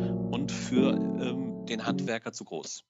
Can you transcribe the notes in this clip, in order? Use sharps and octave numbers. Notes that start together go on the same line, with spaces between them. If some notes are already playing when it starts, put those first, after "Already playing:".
Already playing: A#1 A#2 F#3 A#3
D#3 F#3 A3 C4
C#3 F#3